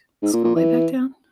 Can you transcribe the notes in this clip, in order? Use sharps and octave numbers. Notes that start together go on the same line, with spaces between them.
G#2
A#2
A#2
E3